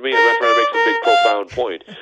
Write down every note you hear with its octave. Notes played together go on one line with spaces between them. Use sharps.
A#4
D5
A#4
F5